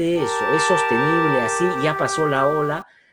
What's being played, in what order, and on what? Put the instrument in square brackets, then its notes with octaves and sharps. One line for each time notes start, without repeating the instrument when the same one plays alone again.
[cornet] G4 [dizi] A#4 [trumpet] A5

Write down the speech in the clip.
de eso? ¿Es sostenible así? Ya pasó la ola,